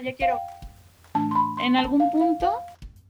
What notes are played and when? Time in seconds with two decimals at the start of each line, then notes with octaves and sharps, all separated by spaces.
0.22 F5
0.30 G5
1.14 A2 E3 A3 D4 A5
1.31 C6
1.35 B5
1.57 C6
1.79 A5
2.00 F5
2.21 F5
2.43 F5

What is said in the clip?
ya quiero. En algún punto